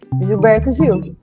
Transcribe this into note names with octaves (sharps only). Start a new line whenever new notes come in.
C3
D#3 G3
D2
D3 F3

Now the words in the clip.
e Gilberto Gil,